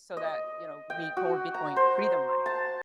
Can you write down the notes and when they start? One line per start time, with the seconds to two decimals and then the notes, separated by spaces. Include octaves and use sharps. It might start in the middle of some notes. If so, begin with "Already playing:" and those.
0.17 D#5
0.90 G5
1.17 F#4
1.54 A#5
1.76 C5
2.46 A5